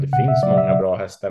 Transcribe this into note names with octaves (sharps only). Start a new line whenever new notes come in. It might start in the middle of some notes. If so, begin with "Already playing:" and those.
Already playing: C#3
B2 F#5
E5
F#3 D5
E5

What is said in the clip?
det finns många bra hästar.